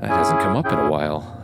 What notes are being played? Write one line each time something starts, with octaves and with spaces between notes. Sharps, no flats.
C#4 E4 G#4 G#5
G#5
C#4 E4 G#4 G5